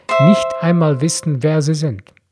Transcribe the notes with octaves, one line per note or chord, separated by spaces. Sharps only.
C5 E5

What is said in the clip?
nicht einmal wissen, wer sie sind.